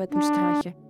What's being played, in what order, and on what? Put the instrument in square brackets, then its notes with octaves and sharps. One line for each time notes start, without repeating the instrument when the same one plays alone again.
[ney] D4